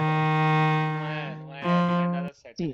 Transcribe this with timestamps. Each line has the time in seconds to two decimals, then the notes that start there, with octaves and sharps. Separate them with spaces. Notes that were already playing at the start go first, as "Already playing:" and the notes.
Already playing: D#3
1.63 F3